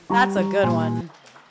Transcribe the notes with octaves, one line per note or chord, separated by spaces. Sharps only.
G3 A#5 C#6
G3
A#2 G#5 C6